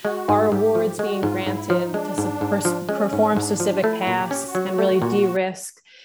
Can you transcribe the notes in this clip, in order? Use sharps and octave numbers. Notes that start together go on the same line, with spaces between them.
G#3 F#4
G#2
G#4
G#2 G4
F3
G#3 F#4
G#2 F4
G#2 E4
F3 D#4
G#3 D4
G#2
G#2
F3
G#3 C#4
G#2
D#4
G#2 D4
F3
F4
A3 E4
A#2
G4
C#4
F#4
F#3
A3
A#2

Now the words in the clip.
our awards being granted to su- perform specific tasks and really de risk